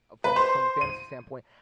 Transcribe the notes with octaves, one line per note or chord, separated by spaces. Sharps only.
B4
C5
D#7